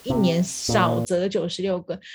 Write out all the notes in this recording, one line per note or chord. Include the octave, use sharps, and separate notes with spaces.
C3
A#2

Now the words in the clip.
一年少则九十六个，